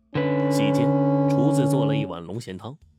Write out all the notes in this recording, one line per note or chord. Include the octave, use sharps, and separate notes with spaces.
D3 C#4 B4